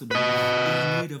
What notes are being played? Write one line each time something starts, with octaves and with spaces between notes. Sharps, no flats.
B4 D#5